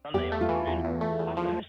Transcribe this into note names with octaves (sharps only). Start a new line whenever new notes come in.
E2 G4
A3
F4
E3
E2
E2
A3
E2
F3